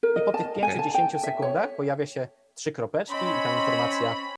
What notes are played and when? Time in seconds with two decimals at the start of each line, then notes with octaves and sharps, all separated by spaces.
0.03 A#4
0.16 D#5
0.34 A5
0.62 G#5
0.79 A5
0.94 G5
1.23 E5
1.42 C#5
3.10 C4 C#4 D#5 B5 C6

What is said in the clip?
I po tych 5-10 okay. sekundach pojawia się trzy kropeczki i tam informacja